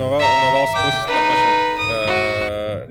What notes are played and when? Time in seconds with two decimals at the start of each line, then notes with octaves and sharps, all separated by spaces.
0.19 E5 A#5
0.74 G5 D6
1.07 D#4 B4
1.78 D#6
2.07 F#4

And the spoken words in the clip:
no, no valsts puses tam pašam uh,